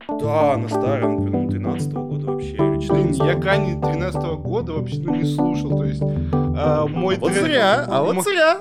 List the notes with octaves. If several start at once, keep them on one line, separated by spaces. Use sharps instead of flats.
A3 D4
A2
A3 D4
A2
A3 D4 G4
A2
A3 D4 G4
G2
E3 G3 B3
G2
E3 G3 B3
D3
B3 G4
D3
B3 G4
D2
D3 G3 E4 G4
D2
D3 G3 E4 G4
E2
D3 A3 D4 G4
E2
D3 A3 D4 G4
D2
D3 B3 D4 G4
D2
D3 B3 D4 G4
E2
B2 G3
E2
B2 G3
D3
B3 D4
D3
B3 D4
D2
D3 G3
D2
D3 G3
E2
D3 B3 G4
E2
D3 B3 G4
A2
E3 B3 G4
A2
E3 B3 G4
B2
G3 E4
B2
G3 E4